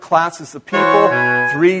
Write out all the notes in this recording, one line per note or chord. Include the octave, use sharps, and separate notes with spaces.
E3 F#4 C5 C#5
B2 G#5